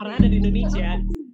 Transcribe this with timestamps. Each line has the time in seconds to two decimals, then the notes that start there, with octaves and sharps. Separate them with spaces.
0.19 D#1